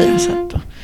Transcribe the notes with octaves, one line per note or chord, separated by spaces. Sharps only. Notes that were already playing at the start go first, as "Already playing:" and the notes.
Already playing: F4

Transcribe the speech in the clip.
Exacto.